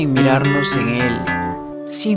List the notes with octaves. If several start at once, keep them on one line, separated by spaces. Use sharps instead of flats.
C#3
G3
C#3
F2
F2